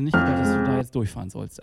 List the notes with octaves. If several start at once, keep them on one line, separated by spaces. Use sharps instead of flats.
F2 F6
G#3